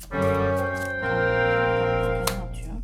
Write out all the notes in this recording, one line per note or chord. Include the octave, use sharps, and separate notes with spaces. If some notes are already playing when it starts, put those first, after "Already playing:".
F#2 D3 G3 C#4
C5 G5
A#1 C4 A#4 F5